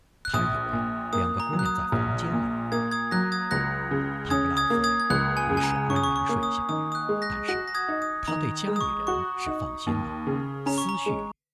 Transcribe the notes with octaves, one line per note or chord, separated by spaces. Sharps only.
F#6
A#1 D#6
A#2
A#3 D#6
A#5
F#3
F#6
D#6
A#1
A#2
A#3 D#6 G#6
D#6 G#6
F#3 F#6 A#6
D#6 G#6
C#2 F#6 A#6
C#3
C#4 D#6 G#6
D#6 G#6
A#3
D#6 G#6
G#6
C#2 F#6
G#5
C#3
G#5
A#5
C#4 C#6
D#6
C#6
C#6
A#3
D#6
D#3 D#6
D#6
F#6
G#3
F#6 A#6
F#4 F#6 A#6
A#6
D#6 G#6
D#4
D#6
D#3 A#5
G#3
D#6
C#6
F#4 C#6
D#4
D#2
C#3
C#4 A#5
C#6
A#5
G#3